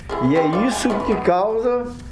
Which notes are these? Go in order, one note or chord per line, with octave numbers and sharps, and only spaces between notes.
E4 G#4 A#4
C4 A#4
F4 D5
G#5 A#5
C#4 E4 B4
B3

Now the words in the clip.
E é isso que causa